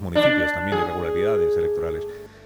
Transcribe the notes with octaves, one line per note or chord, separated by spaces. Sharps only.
D4
G#4